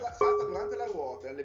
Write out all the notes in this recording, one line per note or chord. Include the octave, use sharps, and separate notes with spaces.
G#4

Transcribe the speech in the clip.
la, salta durante la ruota, alle